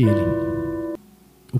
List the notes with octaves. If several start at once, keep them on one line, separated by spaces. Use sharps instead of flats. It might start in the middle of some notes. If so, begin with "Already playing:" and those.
E4 F4 B4 D5